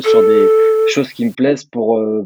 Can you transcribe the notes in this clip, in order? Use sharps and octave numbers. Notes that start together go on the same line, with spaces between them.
A4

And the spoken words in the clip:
sur des choses qui me plaisent pour